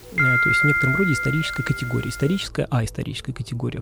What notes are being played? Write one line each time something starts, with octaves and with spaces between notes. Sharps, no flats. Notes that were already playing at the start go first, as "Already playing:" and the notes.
F6 C7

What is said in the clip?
Э, то есть в некотором роде историческая категория. Историческая, а историческая категория.